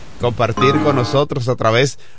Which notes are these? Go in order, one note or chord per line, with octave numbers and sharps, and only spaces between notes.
G1
G#2 C#3 C6 D#6
G2 A#2 D3 D#4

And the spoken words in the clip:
compartir con nosotros a través